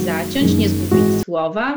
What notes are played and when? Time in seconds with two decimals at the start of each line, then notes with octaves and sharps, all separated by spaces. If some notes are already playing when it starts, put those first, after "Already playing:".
Already playing: F#1 F#2 D#3 G#3 F#4
0.41 F#1 F#2 D#3 G#3
0.91 G#1 G#2 E3 G#3 F#4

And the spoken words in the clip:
zaciąć, nie zgubić słowa,